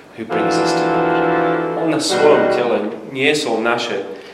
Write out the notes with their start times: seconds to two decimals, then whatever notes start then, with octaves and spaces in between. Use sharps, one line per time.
0.29 E3 F3 A#3 D4 F#4 A4
2.09 B2 D#3 G3 G#3 F#4